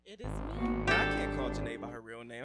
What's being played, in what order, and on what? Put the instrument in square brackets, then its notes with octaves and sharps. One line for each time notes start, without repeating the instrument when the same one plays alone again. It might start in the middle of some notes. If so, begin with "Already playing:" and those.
[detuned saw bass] G#1
[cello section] A#3 B3 F#4
[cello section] G3 D4 [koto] G4 A4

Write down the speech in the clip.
It is me. Nah, I can't call Janae by her real name.